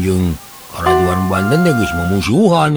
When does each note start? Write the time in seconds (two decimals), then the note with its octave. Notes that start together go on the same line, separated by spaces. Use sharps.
0.86 F#4 E5 F#5 C6 D6 A6
1.35 F5